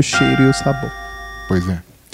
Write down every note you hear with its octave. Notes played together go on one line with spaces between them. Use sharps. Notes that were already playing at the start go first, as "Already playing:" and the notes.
G#1 G4 F5 D6 A#6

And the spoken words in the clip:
o cheiro e o sabor. Pois é.